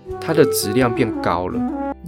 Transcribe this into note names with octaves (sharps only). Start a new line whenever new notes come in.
F#4
A4
F#4
F#4
E4
C#4
B3
E4
C#4